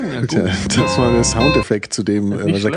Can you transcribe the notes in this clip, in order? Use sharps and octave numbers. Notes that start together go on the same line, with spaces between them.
F#1 G3 A#3
F#2 E3 F#3 C#4 C5
C2 G#2
C4 D4 C5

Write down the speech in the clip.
Ja das war der Soundeffekt zu dem, äh, was er schlecht.